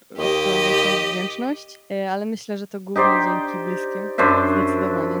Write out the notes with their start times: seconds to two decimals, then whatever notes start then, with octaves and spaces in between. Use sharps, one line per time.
0.18 D#2 G4 D#5
2.96 D#4 G4 C5 D5
4.18 F#2 D4 C5 E5